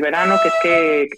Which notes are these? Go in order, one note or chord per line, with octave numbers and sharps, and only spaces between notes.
E5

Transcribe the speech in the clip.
verano? Que es que